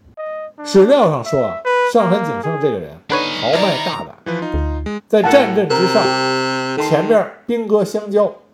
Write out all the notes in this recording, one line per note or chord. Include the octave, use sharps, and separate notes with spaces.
D#5
D4
E5
B4
A#3
G#4
D3 D4 D#4 B4 C#5 G#5
D#3 E4 A#4 D5 A#5
E3 F3 B4
D#4 F4
D2
G#3
A2 A#4 F#5 A5
C3 A#4
G4
D#3 A4 C6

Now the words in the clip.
史料上说啊，上杉景胜这个人豪迈大胆，在战阵之上，前面兵戈相交，